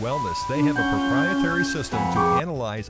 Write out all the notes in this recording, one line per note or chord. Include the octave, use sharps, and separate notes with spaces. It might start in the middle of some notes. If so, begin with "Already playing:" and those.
B5
D4
C#4 F#5 G6
F4
F2 B4 F#5 G#5
G#4 G5 C#6 D6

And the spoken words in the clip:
Wellness, they have a proprietary system to analyze